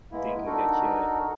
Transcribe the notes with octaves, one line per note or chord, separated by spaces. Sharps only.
G#3 A#3 B3 E4
D4 D#4 F#4 A4 A#4